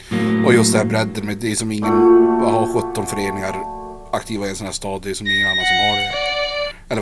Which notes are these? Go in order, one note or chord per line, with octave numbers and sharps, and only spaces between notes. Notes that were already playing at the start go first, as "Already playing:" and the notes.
A2 F#3 A#3
A#2 A3 F#4
A#6
F#5
D5